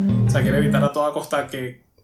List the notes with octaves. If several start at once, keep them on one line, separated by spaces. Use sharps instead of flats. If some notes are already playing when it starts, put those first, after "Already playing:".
Already playing: G3
A#2
C2
D3 G#3
D3